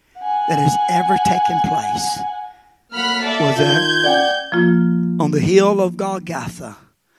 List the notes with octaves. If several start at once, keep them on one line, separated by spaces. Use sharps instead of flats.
F#5 G#5
F#3 A3 A#3 F#5 B5 F6
A4 D5 E5
D#3 F4 G6 G#6
D5 F#5 G5
F3 A#3 F4